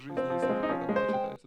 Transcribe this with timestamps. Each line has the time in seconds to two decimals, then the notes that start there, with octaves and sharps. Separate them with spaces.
0.09 F3
0.17 C4
0.30 F3
0.42 C4
0.49 G#3
0.63 D#4
0.69 F3 C#4
0.89 G#3
0.96 C5
1.09 G#3 G5